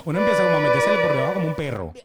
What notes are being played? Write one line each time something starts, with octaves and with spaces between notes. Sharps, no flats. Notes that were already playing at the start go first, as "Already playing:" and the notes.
B4 D5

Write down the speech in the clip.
uno empieza como a metérsele por debajo como un perro.